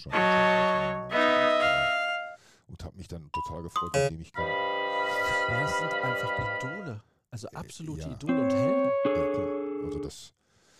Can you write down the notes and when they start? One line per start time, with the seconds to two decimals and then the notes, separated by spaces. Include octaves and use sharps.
0.12 F#3 C#5 D#5 A5
1.11 B3 D#4 D#5 E5
1.60 F5
3.34 B5
3.76 C6 D#6
3.94 C#3
4.37 G2 F3 G3 D#5 F5 B5
8.29 C4 C#5
9.05 D4 G#4 A4